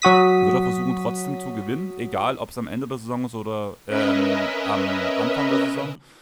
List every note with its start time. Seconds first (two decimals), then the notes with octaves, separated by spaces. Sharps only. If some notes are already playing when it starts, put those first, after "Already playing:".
0.02 F#3 F#4 D#6 B6
3.88 C#4 A#4 B4 D#5 E5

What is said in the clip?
wird er versuchen trotzdem zu gewinnen, egal ob es am Ende der Saison ist oder ähm, am Anfang der Saison. Mhm.